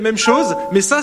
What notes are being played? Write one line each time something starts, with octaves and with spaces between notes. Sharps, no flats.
C#5 A5 F6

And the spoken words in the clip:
même chose, mais ça,